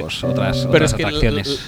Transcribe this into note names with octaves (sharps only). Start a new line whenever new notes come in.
C3 B3 C#5 D5